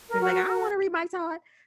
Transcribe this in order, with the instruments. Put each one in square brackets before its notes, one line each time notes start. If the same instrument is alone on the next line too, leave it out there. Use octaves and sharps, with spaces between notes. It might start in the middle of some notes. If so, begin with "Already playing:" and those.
[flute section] A#4
F#4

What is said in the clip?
You're like, I don't want to read Mike Todd.